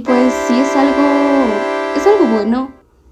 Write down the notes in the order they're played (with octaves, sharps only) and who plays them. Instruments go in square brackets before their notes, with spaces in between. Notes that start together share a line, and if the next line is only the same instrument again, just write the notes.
[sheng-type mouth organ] D4 E4 G4 C5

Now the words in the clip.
pues sí es algo, es algo bueno,